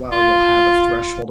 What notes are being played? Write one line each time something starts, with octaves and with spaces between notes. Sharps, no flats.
F4